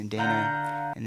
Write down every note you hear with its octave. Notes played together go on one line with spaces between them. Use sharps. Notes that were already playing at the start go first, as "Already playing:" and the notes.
D3 F5 F#5 A#5 G6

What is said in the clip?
and Dana, and